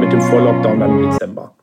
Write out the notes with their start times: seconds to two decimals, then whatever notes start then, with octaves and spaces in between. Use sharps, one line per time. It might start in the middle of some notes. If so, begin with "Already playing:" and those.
Already playing: B2 F#3 C#4 F4
0.78 F#2 C#3 G#3 C#4 G#4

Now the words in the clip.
mit dem Voll-Lockdown dann im Dezember.